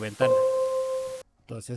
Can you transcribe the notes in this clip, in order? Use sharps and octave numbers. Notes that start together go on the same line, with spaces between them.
C5